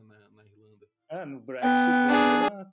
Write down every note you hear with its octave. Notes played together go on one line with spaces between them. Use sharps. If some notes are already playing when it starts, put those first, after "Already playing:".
B3 G5
D4 G#4